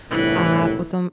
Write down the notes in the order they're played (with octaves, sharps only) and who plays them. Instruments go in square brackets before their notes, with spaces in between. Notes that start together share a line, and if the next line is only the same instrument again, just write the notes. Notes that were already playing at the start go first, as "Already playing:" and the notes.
[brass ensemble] G1 C2 A2 [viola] E3